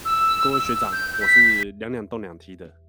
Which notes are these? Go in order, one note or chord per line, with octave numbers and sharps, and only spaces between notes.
E6
G6
B6